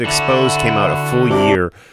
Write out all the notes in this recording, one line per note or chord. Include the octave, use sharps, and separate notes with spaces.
D3 E4 F#4
C3 D4 D6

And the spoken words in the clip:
Exposed came out a full year